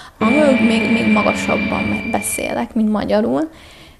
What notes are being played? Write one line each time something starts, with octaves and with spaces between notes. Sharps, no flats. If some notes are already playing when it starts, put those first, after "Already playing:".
G2 A3 C#4 D7